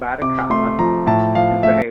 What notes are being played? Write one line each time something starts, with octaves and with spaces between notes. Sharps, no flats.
C3 D6
A3 C6
F3 A#5
A2 A5
F3 F5
A3 E5